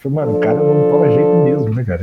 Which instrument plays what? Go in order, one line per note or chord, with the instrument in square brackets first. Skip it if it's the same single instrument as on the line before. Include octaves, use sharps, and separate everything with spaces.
[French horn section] F3 D4 A4